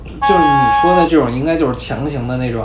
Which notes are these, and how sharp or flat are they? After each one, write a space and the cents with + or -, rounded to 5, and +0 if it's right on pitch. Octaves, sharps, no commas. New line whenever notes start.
G#5 +0 C#6 -5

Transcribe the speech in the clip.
就是你说的这种，应该就是强行的那种。